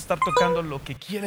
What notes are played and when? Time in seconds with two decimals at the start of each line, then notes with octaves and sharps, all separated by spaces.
0.22 C6
0.29 D#6
0.37 B4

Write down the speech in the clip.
estar tocando lo que quiere